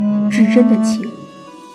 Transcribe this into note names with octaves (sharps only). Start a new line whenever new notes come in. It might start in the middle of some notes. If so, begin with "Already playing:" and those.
Already playing: G#3
G#3
A3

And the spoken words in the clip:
至真的情。